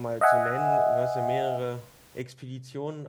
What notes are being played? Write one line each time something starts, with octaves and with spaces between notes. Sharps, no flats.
D#5 E5 F#5 G#5